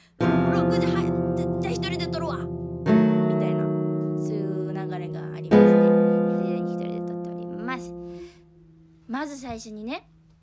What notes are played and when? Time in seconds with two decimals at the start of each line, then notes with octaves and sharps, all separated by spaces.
0.21 E2 C3 F3
2.86 D#3 F#3 A3
5.51 F3 G#3 B3